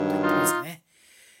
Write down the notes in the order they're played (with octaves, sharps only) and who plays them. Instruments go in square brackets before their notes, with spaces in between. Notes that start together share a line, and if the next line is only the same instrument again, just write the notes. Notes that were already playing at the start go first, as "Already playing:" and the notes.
Already playing: [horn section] G2 D#3 F#3
D#4 F4